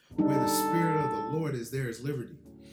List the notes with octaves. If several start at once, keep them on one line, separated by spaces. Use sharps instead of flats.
G3 D4 D#4 A4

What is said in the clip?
Where the Spirit of the Lord is, there is liberty.